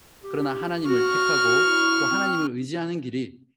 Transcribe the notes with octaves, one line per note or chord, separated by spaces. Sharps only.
G4
F#4 C#6 F6
E4
C4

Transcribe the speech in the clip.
그러나 하나님을 택하고 또 하나님을 의지하는 길이